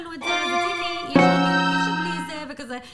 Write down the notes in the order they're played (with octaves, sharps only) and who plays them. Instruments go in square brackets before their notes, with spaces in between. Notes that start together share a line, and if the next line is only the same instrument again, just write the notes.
[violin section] F4 D6
[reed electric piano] F3 [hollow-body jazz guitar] C#4 F#5 [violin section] A#5 E6 G6